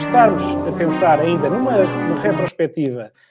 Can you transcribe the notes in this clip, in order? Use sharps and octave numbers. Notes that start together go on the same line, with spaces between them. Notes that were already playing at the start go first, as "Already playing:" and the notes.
Already playing: D#3 D4
F#3
F2
C3
D#3
F#3
C4 D#4
B2
B2
G3
C4
B2
G#3 D4
B3
C#3
E3 D#4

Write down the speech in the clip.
estarmos a pensar ainda numa retrospectiva